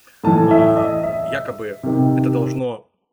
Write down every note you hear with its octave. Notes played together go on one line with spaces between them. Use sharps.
A2 E3 A5
E5
D#5
E5
C3 D#3